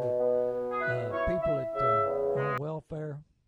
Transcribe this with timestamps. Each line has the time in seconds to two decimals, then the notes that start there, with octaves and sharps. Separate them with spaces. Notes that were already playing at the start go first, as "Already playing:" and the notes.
Already playing: B2
0.20 B3
0.50 B2
0.71 G#4
0.81 E4 B4
1.12 E4 C#5
1.42 E4 E5
1.73 C#3 E5
2.04 E2
2.36 G#3